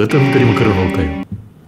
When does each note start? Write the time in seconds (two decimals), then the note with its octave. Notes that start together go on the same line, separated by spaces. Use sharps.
0.11 C#3 F#3 G4
0.74 G3 C#4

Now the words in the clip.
어떤 그림을 그려 놓을까요?